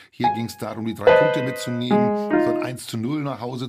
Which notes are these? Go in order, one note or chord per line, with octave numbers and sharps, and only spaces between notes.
G#5
B4 C5 D#5 A5
G#3
D#4 F4